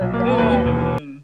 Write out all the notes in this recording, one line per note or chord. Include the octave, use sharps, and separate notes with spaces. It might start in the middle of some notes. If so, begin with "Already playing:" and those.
Already playing: B1 A#2 F#3
A#3
D#2 B4
E1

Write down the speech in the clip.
of that. Mm-hmm.